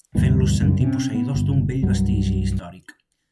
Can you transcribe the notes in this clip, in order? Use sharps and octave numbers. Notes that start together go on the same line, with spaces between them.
D2 G2 B2 E3
B1 F#2 C#3 G3
C3 C#4
B3
G1
C2 G2 F#3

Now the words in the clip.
fent-los sentir posseïdors d'un vell vestigi històric.